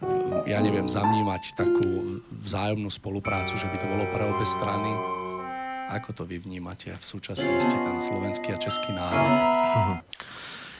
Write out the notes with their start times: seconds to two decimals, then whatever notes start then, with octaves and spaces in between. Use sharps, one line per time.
0.03 F#4
0.32 D#5
0.55 B1
1.04 A5
1.59 F4
3.25 F#2 G3 E6 C#7 D7
4.30 C6
5.38 C4
7.37 C3 C#4 F4 C7 F#7
7.60 B3 D#5 A5
8.68 E6 F7 G7
9.11 C#3 A#3 C#4 E4 B5 F6 C7 D#7
9.25 B3 E5 A#5 B5